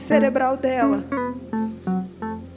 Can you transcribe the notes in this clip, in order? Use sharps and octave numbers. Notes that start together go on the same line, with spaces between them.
A3
C#4
C#4
B3
A3
F#3
A3